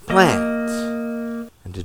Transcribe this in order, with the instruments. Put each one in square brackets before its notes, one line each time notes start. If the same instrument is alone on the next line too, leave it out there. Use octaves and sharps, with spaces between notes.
[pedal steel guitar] A#3 D#5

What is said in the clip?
plant and to